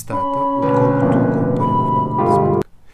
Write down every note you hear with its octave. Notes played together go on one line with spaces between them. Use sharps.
C#4 B5
D2 B2 B4
F2 A#2 E4
C3 B5
G1 G#3 F4 G4